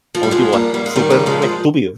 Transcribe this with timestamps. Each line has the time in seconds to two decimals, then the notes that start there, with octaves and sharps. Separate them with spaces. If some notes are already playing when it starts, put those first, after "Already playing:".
0.15 F3
0.23 G3
0.31 F3 G#3
0.53 G3 A#3
0.74 G3 A#3
0.86 G#3
0.96 D#3 G3
1.10 D#3 G3
1.26 F3 G#3
1.42 F3 G#3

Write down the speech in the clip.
a un tipo súper estúpido.